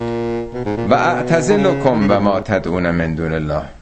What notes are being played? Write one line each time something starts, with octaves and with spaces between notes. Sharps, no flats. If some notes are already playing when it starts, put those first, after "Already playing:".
Already playing: A#2
B2
G#2
A#2
B2
D#3
C#3
D#3
C#3
A#2
G#2